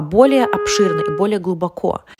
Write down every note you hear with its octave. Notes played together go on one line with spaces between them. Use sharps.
G#4